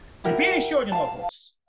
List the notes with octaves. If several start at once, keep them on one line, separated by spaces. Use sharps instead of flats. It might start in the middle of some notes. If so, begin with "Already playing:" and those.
E4 G4 A#4 F#5
F5 A5